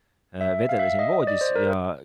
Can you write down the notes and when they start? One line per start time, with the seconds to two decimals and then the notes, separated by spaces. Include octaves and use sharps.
0.41 E5
0.69 F5
0.79 E5
0.99 D#5
1.12 D#5
1.27 D5
1.41 C5
1.56 A#4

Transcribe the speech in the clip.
vedelesin voodis ja